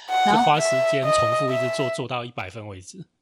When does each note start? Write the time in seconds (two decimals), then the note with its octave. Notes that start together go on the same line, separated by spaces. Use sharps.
0.11 F#5
0.57 E5
1.04 D#5
1.51 E5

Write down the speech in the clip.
然后花时间重复一直做，做到一百分为止。